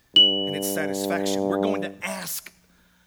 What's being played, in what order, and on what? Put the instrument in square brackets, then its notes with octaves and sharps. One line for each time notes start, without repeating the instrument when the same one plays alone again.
[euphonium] G2 [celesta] F#7